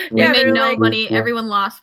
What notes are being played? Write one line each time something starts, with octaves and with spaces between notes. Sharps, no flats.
A2
A2
A2
A2